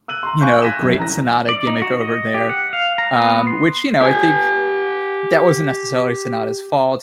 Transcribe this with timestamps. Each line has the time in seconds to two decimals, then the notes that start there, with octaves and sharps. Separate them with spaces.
0.08 E6 F#6 D#7 F#7
0.23 A#5 C6
0.41 F5 G#5 C#6 F#6 G6
0.62 F#6 G#6 A#6 B6 D#7 E7
0.79 F1 F#2
0.98 A1 A#5 A#6
1.49 D5
1.67 D#4
1.82 F#4
2.01 D#5
2.34 G4
2.49 F#5
2.73 F5
2.98 A#5
3.14 B3
3.47 C6
4.02 G4 G#5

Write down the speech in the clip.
you know great Sanada gimmick over there, um, which you know I think that wasn't necessarily Sanada's fault.